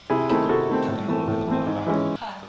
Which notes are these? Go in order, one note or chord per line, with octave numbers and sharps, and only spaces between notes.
C3 E4 G#4
D#3 A3 C4 E4 G#4
C3 F#4 A4
D#3 A3 C4
A2
E3 A3 C4
A2
E3 A3 C4
G#2
E3 G#3 C#4